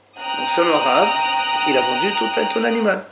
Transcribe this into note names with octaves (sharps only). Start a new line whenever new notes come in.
G5 A#5 D#6 F#6